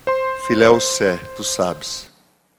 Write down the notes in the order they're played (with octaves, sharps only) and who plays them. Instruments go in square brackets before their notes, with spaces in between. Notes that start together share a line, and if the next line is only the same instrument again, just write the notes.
[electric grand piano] C5 C6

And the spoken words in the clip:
filéu sé, tu sabes,